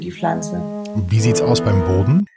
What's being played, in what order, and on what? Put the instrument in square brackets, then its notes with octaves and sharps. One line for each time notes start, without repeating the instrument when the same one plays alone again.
[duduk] G#3
[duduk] D3 [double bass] E3 B3
[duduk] A#4